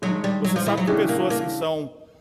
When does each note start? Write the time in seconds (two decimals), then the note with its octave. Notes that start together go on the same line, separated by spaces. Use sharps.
0.02 G2 D#3 F#3 G#3
0.24 G3
0.45 F#3
0.56 F3
0.66 E3
0.77 F#3
0.87 C#3 E3 G#3 A3 D4 G4
1.09 A#3
1.30 A#3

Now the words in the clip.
Você sabe que pessoas que são